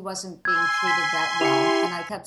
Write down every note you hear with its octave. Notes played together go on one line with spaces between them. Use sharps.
G#5 C6 E6 G#6
B6
E4 G4 C#7 F7